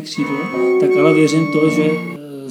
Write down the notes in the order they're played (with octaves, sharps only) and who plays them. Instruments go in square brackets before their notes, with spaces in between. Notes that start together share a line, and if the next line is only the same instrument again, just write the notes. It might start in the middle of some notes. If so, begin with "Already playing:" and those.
[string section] D#3 B3 C4 [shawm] C#6
[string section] G3 [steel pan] B3 C4 D#5 [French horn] F#4
[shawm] C#6
[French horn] D3 [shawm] C#6
[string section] E3 F3 [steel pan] A#3 D#4